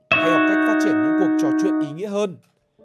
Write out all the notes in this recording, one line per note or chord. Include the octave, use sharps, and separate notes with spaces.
D#4 F#4 C#5 E5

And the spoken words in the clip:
hay học cách phát triển những cuộc trò chuyện ý nghĩa hơn.